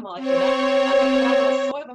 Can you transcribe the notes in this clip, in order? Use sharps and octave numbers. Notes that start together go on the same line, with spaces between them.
C4 C#5